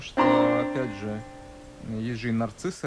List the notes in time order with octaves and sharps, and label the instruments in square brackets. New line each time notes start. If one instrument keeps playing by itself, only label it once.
[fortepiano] C4 D4 A#5 C6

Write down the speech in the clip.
что, опять же, есть же и нарциссы